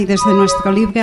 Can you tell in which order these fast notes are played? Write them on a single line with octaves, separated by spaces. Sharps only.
D#6 B5 C#5